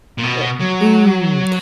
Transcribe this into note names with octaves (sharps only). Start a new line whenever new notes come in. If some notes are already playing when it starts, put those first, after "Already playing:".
A#2
B2
F#3